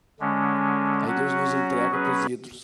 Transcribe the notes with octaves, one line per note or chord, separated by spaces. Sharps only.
D3 G#3 C#4
F#3 C#4 F#4
F#3 C#4 G#4 B4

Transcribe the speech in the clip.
Aí Deus nos entrega para os ídolos.